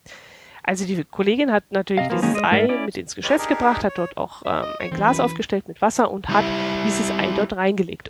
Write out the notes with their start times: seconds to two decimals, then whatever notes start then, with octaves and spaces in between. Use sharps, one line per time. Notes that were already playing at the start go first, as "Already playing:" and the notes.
1.97 C3 D#5 F5
2.10 E3 F3 A#3
2.22 D#3 G#3 A#3 C#4 D#4
2.34 G#3 D#5
2.51 G#2 A3 A#4 D5 E5
2.69 C#4 E4 D5
3.24 G#3 G4 B4 C#5 F6
3.38 D4 D#4 G4 G#4 A#4
3.89 C#5
4.45 E5
4.62 D#5
4.80 C#5
4.91 E1 E3 C4
5.07 F#2 B4
6.29 G3 E4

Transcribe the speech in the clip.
also die Kollegin hat natürlich dieses Ei mit ins Geschäft gebracht, hat dort auch ähm, ein Glas aufgestellt mit Wasser und hat dieses Ei dort reingelegt.